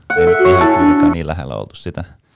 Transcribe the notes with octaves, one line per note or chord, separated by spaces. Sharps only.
F#5
A4
E5
F#4
C#5
E4 A4
D4
D4